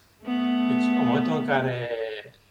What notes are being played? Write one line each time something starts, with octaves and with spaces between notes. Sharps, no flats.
A3 B3